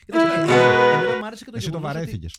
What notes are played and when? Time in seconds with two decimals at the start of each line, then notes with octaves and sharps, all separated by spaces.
0.11 E4
0.48 B2 G#3 B3 F#4 A#4 B4